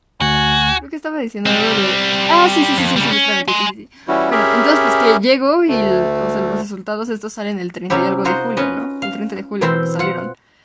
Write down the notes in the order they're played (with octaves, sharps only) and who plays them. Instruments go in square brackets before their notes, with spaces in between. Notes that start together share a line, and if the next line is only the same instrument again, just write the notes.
[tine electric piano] D2 [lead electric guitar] F#4 [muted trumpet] G#5
[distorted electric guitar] G3 C4
F2
C#3 G3
C#4
G#5 C6
[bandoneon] E3 G3 C#4 E4 F#4
C#4 G4 G#4 A#4 E5 B5
D2 A3
[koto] C3 F#3 C#4 E4 G4
D#4 F4 F#4 C5
C#4 B4 D#5
F5
B2 E3 C4 E4 C5
F4 F#5